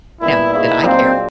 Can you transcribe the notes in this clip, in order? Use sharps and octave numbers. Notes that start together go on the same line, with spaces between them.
A#2 G3 B3 E4
A#3 D#4 E4 G#4 C#5
F#3 A#3 C4 D4 F4